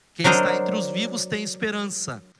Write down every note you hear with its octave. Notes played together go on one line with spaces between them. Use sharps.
F#3 D4 A#4 C5 D#5